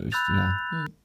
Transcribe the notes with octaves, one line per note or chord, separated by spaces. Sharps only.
B5 E6 F#6 G6 A6 F7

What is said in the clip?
Ich, ja, hm.